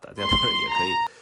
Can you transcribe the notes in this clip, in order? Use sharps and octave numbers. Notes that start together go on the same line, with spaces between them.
C6
A#5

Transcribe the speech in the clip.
大家当然也可以